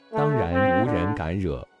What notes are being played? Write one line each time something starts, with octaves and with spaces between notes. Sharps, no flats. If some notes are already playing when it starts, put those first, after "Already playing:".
A3
C4
D3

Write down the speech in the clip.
当然无人敢惹。